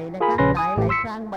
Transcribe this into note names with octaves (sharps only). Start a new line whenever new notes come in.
F4 G#4 A#4 G#5 B5
A#1 C#3 C#4 B4 C6 A#6
G#5 D#6
A1 A2 E3 A3 G4
C6 E6 B6 C#7